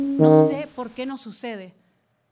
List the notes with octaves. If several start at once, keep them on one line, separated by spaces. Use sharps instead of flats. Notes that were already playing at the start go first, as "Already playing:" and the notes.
Already playing: C#4
D#3